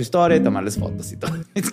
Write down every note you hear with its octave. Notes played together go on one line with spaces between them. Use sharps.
A#2 G3 C4
G2 E3 G#3
E3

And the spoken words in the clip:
historia y tomarles fotos y todo. Es